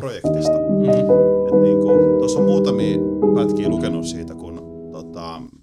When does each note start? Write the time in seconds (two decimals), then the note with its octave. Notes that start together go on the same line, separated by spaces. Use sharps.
0.24 D#2 D#5
0.45 D#5
0.67 D#3 G3
0.87 D#5
1.09 D#2 B4
1.51 D#3 G3 B4
1.88 B4
1.94 D#2 A#4
2.37 D#3 G3 B4
2.80 D#2 A#4
3.22 D#3 G3 G#4
3.64 E2 E4